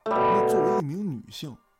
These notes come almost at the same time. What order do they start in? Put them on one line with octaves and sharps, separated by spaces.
A3 G3 B2